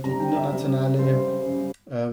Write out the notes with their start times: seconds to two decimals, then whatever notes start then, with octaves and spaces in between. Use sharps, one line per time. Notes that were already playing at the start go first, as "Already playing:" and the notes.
0.04 C3 G3 A#5
0.20 G5
0.36 E5
0.52 C3 G3
0.99 C#3 G3 C5
1.46 C#3 G3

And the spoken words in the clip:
die internationale, äh,